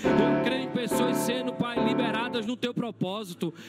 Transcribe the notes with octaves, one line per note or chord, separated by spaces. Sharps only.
D3 F#3 A3 C4 E4
D3 F#3 A3 C4
D3 F#3 A3 C4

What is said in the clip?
Eu creio em pessoas sendo, Pai, liberadas no teu propósito.